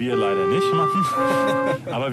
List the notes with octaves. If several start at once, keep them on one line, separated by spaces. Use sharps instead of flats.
G4 D6
C#4 C5